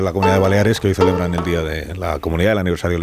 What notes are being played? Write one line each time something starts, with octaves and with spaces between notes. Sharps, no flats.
C4 A4 A5
A#3
C#4 A4 A#4
F#3